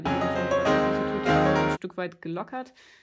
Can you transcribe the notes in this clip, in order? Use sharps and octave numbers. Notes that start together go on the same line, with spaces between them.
F2 C#3 F#3 G#5
D#5
C5
C#5
D#2 D#3 G#3 C4 D#5
D#2 D#3 G#3 C4 F5
D#5
C#5
A#4